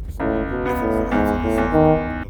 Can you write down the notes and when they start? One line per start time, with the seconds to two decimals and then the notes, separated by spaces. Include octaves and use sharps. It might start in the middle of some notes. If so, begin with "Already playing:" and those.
0.20 C#2 A2
0.51 B2
0.66 B3
0.81 A2
1.11 E2 G#2
1.43 A2
1.58 E2
1.73 D#3